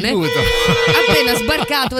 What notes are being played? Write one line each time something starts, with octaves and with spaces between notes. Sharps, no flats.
A#4 B4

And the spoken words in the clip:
Aiuto. Appena sbarcato